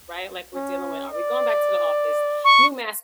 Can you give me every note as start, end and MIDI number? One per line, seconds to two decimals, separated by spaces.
0.55 1.07 61
1.13 2.63 74
2.45 2.66 85